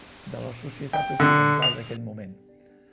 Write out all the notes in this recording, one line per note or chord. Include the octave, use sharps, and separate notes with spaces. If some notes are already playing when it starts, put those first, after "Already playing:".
G5
D3
F7